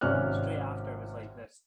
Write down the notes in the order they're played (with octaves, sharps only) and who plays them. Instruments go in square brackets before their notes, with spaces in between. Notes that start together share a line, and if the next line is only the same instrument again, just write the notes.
[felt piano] G#1 C3 C#4 D5 F6 F#6